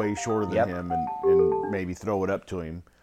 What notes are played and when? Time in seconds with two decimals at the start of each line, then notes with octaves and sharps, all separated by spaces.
0.03 A#5
0.17 F5
0.30 D#6
0.41 E4
0.56 E5
0.73 D#6
0.90 F#5
1.07 A5
1.23 G4
1.39 A4
1.52 A5
1.63 D4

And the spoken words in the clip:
way shorter than Yep. him and, and maybe throw it up to him.